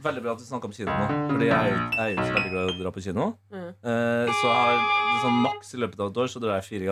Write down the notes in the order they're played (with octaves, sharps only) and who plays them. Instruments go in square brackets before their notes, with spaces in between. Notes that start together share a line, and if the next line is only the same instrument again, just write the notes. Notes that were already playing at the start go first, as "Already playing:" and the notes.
[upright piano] C#2
D3
C#3
A#1
E7
B1
D#7
G7
[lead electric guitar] G#4 [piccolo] D6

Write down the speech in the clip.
veldig bra at du snakker om kino nå. Fordi jeg er jo jeg er jo ikke så veldig glad i å dra på kino. Mm. Uh, så jeg har sånn maks i løpet av et år så drar jeg fire